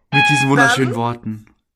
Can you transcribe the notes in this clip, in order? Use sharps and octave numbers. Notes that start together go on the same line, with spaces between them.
G#5